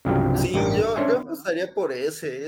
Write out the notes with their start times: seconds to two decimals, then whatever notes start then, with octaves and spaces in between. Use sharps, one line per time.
0.05 C2 G2 C#3 F3 F#3 G4
0.54 A1 G2 G3 D#4 A#4
0.96 C#4 D4 C5 C#5 E5 G#5